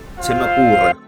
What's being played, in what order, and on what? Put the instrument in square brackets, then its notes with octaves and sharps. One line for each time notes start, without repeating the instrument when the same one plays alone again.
[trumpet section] C4 F4 C5 F5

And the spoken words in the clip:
Se me ocurre.